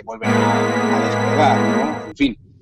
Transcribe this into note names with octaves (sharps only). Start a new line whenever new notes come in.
A2 G#3 A#3 B3 B6